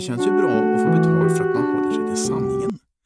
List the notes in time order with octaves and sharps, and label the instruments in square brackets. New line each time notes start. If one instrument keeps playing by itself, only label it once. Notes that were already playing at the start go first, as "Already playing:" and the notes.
Already playing: [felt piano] F#3
[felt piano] D4 [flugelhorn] F#4
[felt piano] A3
E3
G4
D4
A3
[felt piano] C2 [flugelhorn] G4